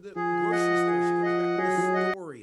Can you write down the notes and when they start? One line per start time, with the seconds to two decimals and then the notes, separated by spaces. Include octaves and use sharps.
0.16 F3 G#4
0.51 D#5 F#5
0.87 G#4
1.23 D#5 F#5
1.58 F#3 G#4
1.77 F3
1.82 F#3
1.94 D#5 F#5